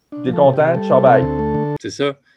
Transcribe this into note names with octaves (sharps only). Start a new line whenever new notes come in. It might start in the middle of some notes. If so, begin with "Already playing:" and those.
D4
F3
A4
C3
G4
C3
G4
G3 A4
C3
C4
D2
A3
D3